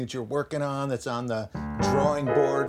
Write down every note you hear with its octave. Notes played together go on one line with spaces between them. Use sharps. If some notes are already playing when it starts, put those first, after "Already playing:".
D2
G1 G3 G#5
D3
F4 G#4 A4 B4 D#5